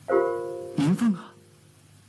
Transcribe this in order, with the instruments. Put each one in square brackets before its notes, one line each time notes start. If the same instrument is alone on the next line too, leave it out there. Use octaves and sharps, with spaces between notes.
[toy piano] F4 G4 A#4 C5 F5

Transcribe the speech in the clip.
明凤啊，